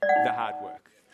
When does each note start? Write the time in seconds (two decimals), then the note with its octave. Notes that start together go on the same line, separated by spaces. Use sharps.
0.02 D5
0.09 F#5
0.16 D#4